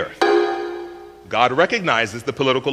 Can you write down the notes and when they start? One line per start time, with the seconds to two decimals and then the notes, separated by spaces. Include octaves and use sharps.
0.21 F4 G#4 G5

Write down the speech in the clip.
earth. God recognizes the political